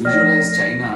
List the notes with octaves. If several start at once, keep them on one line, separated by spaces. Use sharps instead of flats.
F3 A3 C#5 F6 A#6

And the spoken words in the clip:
visualized China